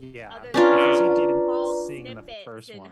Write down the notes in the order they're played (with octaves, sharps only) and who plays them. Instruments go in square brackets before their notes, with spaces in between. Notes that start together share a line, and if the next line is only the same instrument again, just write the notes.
[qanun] C#4 D4 F4 [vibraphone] B4 D5 A#5